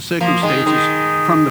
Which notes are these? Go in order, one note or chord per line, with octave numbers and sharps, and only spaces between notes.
F3 A#3
D#3 G#3
D#3 G#3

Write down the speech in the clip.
circumstances from the